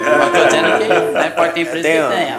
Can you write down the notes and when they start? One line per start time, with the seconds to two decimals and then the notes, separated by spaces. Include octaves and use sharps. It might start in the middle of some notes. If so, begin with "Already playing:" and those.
Already playing: F4
0.12 A#2
0.31 A2
0.50 A2
0.69 A2
0.87 E3